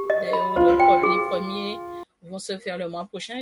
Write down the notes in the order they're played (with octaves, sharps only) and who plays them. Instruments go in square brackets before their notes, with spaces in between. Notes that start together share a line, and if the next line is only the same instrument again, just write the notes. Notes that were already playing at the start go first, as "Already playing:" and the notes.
Already playing: [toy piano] G4
D#5
B5
[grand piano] F4 [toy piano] C5
[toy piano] G5
G#4